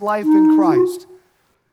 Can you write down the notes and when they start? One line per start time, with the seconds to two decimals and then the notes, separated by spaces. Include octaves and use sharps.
0.23 D#4
0.62 E4
0.71 F#4